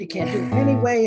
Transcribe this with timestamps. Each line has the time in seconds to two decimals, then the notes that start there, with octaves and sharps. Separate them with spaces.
0.20 B2
0.52 A2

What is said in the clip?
You can't yeah. do it anyway.